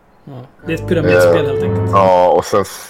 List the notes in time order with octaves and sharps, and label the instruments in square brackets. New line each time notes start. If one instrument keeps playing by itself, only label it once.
[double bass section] G#1 [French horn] D3
[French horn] A4
[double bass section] F2 G#2 F#3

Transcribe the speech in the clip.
Ja, det är ett pyramidspel Eh, helt enkelt. Ja, och sen